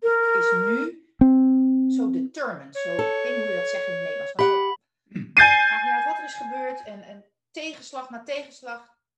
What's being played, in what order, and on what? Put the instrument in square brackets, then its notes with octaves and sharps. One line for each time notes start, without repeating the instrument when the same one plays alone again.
[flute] A#4
[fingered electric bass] C4
[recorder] C#5
[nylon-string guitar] A4
[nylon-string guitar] G4 F#5 [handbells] B5
[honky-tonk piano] G#5 G6 A6 C7 D#7